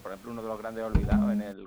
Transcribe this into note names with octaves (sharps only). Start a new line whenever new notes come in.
D#3
D3
G#3